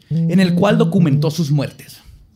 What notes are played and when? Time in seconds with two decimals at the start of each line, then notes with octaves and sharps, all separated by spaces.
0.11 D3
0.15 E3
0.43 F3
0.70 E3
0.98 D3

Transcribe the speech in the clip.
en el cual documentó sus muertes.